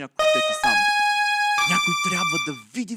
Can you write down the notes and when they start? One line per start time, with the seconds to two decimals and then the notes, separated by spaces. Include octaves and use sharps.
0.19 D#5
0.64 G#5
1.58 D6